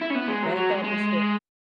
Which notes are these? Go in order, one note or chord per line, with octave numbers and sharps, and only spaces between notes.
E4
C#4
B3
G#3
F#3
F#3
G#3
G#3